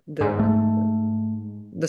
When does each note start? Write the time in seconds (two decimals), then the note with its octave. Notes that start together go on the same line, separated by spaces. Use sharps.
0.21 G#2
0.39 A3